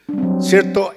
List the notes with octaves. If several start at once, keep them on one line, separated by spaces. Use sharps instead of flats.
F#3 G3 C4 D4